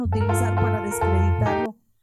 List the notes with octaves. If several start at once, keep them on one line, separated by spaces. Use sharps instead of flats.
F2
G2 A4
A#4
F4 A4
F4 A4
A#4
F2 F4 A4
A2
D#4 G4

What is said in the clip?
utilizar para descreditarlo